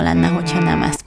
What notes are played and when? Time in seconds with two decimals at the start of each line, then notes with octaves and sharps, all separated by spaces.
0.13 E3
0.44 D3